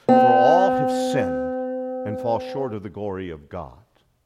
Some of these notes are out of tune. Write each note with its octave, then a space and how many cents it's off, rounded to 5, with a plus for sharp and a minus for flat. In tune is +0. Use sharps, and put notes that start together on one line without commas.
C4 -35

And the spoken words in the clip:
For all have sinned and fall short of the glory of God.